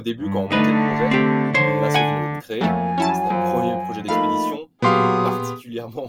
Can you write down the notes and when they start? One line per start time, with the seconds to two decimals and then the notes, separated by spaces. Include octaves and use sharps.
0.20 G2
0.52 D3 A3 D#4 B4
1.11 C4 G4
1.54 D3 C5 C#5
1.94 F#5 G#5
2.61 F2 F#3 A3 A#3 G#5
2.98 F#3 C#4 E4 A5
3.30 F#2 F3
4.08 F3 A3 A#3 D#4 F5 B5
4.82 A#2 F#3 B3 G4 G#4 F5 C6 D#6